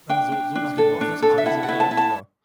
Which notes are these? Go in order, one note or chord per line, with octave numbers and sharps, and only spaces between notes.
D4 G5
D4
D4
A4
D4
A4
E5
E4 F#5
F#5
E4
A5
E4
A5